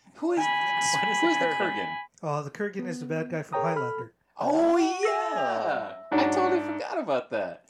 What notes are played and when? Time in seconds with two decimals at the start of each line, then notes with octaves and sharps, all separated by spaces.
0.38 G#5 B5
2.79 B3
3.53 G#4 A#4 C#5 G5 A#5 D#6
3.76 A4 B5 F6
5.03 E5 E6 A#6
6.12 G#2 F#3 D4 D#4